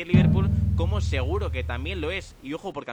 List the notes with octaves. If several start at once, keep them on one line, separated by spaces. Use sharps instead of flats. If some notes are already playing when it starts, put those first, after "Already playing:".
D#1 G2 D#3 A3